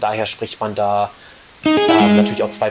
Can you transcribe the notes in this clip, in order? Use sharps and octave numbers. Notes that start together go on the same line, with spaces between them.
D#4
G#4
E4
G#3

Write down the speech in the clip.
daher spricht man da ähm, natürlich auch zwei